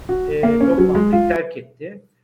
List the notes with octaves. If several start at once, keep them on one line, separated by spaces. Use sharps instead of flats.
F#4
A#3
C#4
F#3
G#3
F4